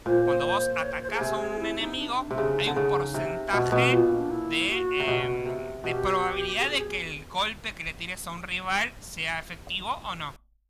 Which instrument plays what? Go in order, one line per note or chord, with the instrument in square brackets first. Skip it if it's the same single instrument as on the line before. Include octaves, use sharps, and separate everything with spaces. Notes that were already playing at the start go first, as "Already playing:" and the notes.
[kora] A#2 [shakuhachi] C5
[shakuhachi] C5
C5
C#5
C5
C5
G#4
[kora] C3
[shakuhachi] E4
D#4
D4
D#4
D4
[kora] C3 [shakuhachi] D#4
[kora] C#3 [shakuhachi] D4
[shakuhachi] D#4
[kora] D3 [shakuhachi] D4
[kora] C#3 [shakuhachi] D#4
[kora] C3 [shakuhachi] D#4
[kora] B2 [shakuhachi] C4
[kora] B2 [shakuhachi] C4
[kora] A#2 [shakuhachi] B3
[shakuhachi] D#4
D4
E4
G4
F#4
[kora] C3
B2
C3
[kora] B2 [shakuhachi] G4
[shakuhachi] G#4
G#4